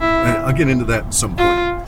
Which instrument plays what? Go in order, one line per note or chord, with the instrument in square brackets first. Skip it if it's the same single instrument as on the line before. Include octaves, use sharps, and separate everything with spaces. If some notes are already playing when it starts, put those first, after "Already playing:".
Already playing: [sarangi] E4
F4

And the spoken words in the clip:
I'll get into that at some point.